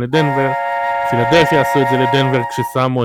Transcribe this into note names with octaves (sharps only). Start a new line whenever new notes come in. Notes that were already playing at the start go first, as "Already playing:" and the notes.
C#5 F5 G#5 A#5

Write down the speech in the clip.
לדנבר. פילדלפיה עשו את זה לדנבר כששמו